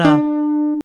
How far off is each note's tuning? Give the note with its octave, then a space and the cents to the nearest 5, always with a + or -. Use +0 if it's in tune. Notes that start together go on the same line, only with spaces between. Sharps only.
D4 +30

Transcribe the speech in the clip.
a,